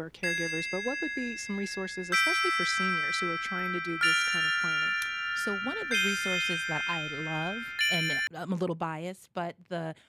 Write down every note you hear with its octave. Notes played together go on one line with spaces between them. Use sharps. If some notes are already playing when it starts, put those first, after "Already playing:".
G#6 C7 E7
E6 G6 B6 D7
F6 A6 D7 F7
G6 C7 D#7 G7
A6 D7 F#7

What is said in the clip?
are caregivers. But what would be some resources, especially for seniors who are trying to do this kind of planning? So, one of the resources that I love, and I'm a little biased, but the